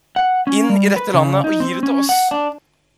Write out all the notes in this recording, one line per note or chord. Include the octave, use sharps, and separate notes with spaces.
F#5
C#4
G3
B4
C#3
D#4
C4
C#4
F#5
D4